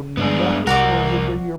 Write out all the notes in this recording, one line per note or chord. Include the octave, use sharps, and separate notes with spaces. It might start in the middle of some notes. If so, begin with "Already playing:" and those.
G2 G#3 B3 D4 G#4
C2 C3 F#4 A#4 D5 D6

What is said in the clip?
nothing will hinder your